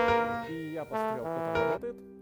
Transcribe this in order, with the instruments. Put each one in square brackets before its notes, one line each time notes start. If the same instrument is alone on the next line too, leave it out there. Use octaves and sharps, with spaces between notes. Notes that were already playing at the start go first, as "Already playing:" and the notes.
Already playing: [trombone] A#3 [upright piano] B4
[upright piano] A#4
[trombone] A3
E3
[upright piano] A#4